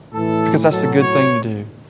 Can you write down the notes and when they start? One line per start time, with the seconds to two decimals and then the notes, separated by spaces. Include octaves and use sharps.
0.12 A2 E3 A4
0.70 A2 F#3 A4
0.99 C#5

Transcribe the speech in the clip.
because that's the good thing to do.